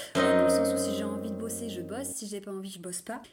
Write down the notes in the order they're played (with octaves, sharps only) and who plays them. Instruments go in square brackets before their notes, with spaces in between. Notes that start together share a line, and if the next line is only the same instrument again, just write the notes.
[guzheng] F#2 C4 D#4 D#5